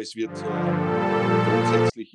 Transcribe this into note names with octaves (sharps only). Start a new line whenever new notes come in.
G2 D3 F3
A#2 G3 A4
A#2 F3